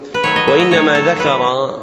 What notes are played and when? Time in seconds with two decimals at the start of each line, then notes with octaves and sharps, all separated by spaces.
0.14 B4
0.24 D#3 F#3 A3 C#5
0.36 D#5
0.48 E5
0.59 D#5
0.71 D#3 F#3 A3 C#5
0.95 A4
1.16 D#3 F#3 A3 B4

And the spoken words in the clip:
وإنما ذكر